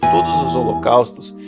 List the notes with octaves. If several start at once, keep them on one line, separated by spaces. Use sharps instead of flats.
E2 G#5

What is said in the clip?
todos os holocaustos,